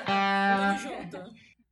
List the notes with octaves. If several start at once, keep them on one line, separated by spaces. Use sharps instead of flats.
G3